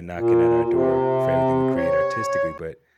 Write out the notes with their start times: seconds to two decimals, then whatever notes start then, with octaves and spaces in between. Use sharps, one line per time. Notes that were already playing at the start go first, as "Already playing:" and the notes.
0.16 A#2
0.70 C3
1.77 C#5